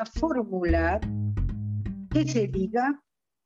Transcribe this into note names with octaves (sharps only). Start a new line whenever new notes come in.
A#3
D#2
G#2
F1
G#2
G3
C3
A3